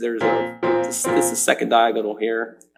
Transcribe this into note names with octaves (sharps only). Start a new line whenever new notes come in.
A#2 F3 C4
A#2 F3 C4
A#2 F3 C4